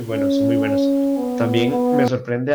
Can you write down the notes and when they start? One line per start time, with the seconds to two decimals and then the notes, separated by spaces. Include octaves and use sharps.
0.11 C#4
0.65 C#4
1.17 B3
1.71 B3